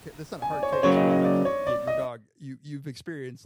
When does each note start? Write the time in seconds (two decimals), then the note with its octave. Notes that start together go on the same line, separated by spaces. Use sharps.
0.42 G#5
0.52 D5
0.63 C#5
0.73 C5
0.83 C#3 F#3 A#3 C#5
0.97 D#5
1.11 D#5
1.24 D5
1.45 C#5
1.66 D5
1.87 D#5